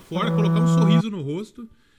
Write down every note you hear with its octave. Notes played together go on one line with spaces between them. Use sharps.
F#3
E3